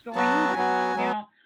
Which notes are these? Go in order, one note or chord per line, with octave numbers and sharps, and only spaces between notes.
F#3 B3 F#4 A5
F#3 B3 F#4 G#5
F#3 B3